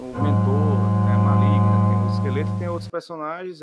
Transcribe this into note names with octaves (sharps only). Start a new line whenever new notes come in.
G#2 F#3